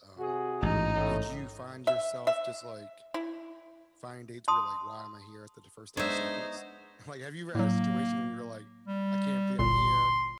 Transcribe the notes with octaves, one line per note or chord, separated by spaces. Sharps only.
C3 F#4 G#4
A1 G#2 D#4
A2
E5
E5
E4
A5 C6 D#6
G#3 B3 D4 D#4 C5 C#5 D#5 E5
A2 F#3 A#3
G3
G1 C2 A#2 C6